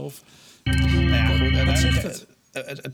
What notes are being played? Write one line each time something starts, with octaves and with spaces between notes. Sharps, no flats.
D2 G2 C3 F#3 C4